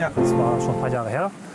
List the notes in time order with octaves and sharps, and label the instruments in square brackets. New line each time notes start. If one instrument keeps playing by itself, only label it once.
[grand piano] C3 F3 A3 C4 F4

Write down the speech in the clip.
Ja. Das war schon ein paar Jahre her,